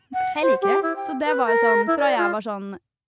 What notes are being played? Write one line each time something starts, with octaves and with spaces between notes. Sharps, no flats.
F#5
C5
G4
E4
G5
B4
A#4
E4
D5
F4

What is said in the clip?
Jeg liker det. Så det var jo sånn, fra jeg var sånn